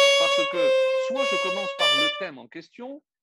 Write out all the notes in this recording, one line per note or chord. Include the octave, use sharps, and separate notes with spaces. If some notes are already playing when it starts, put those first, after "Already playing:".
Already playing: C#5
C5
C#5
D5